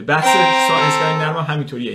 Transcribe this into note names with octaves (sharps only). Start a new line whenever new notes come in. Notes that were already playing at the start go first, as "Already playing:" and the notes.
C4 G5 A#5
A4